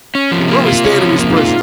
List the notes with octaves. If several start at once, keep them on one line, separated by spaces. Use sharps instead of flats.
C#4
F3
C3
A#3
C3
F4
C#3 C#4
F3
C3
A#3
G#2
F4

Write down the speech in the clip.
Why don't we stand in his presence?